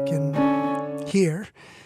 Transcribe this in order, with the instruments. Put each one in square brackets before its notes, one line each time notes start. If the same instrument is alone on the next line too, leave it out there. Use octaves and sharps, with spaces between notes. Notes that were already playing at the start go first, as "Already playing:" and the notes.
Already playing: [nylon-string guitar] C#3 C#4
[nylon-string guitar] D3 D4 [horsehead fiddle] C#4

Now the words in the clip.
can hear,